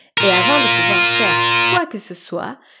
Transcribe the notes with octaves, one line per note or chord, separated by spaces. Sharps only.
F4 A#4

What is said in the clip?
et avant de pouvoir faire quoi que ce soit,